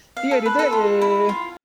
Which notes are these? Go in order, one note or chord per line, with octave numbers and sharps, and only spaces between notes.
F5
A4
B4
A4
F4
E4
F4